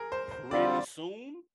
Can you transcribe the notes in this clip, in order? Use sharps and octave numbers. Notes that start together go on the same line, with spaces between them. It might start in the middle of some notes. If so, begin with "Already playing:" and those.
Already playing: G#4 A#4
C5
C5
D3 G3 C4 F4 D5